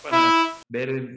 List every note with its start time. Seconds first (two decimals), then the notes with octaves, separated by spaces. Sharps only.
0.13 E4